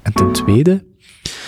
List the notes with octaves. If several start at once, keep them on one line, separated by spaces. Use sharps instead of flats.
B1 B2 A3 C#6